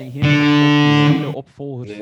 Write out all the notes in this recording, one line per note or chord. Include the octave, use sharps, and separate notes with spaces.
D3 D4